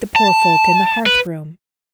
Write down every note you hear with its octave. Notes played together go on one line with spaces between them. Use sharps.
A5
B4